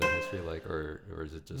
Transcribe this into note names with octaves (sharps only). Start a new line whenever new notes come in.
C5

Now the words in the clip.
that history? Like, or, or is it just.